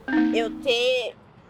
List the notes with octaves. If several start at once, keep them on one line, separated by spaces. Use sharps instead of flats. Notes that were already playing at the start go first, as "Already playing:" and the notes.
A#3 C4 D#4